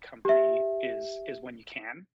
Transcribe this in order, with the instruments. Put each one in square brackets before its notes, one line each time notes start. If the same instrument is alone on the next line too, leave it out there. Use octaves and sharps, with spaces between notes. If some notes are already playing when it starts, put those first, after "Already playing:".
[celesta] G4 E5